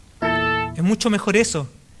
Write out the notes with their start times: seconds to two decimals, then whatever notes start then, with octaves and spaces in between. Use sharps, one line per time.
0.22 E2 A#2 E4 A4